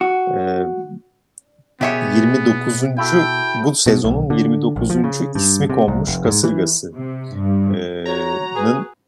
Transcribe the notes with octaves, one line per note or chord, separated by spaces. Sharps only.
F#4
B2 B3 G4 G#4 C#5 E5
E4 F#4 A4 G5
B2
B1
D3
A#1
F3
C#3
G2
C3
C2
F1
G#2
E3
C3
G2
F#4 C#5 A#5
G#4 B4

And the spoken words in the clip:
E, 29. bu sezonun 29. ismi konmuş kasırgası'nın